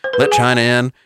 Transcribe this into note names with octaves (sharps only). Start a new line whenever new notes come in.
C5
B4
G#4
G#5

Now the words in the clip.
let China in.